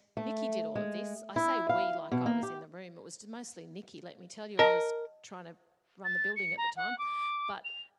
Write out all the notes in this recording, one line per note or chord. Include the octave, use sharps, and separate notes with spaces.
A3
G#3
E4
F5
B2
A#3
G4
A#4 D#5 A5
A6
C#7
A#5
F#5
D6
F7